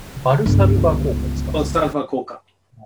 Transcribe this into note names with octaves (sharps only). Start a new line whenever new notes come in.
G1 C#2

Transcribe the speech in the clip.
バルサルバ効果ですか？バルサルファ効果。